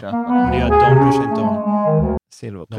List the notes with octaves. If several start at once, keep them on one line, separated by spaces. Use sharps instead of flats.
A#3
B3
D2
G#4
C3
C#4
G#4
A3
G#3
G#3
D#3
D2